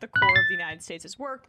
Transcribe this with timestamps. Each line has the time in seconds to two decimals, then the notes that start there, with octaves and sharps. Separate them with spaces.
0.16 F#6
0.22 B5
0.29 C7
0.36 A6